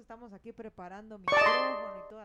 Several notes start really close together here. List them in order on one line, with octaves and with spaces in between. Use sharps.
C#6 D5 A5 D#5 C6